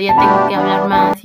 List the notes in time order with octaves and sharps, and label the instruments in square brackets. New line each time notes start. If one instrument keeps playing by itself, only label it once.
[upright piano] A5
[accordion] B2 A3 D4 G4 [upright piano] B5
[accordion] E3 B3 D4
[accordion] A2 E3 G3 D4 [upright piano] A5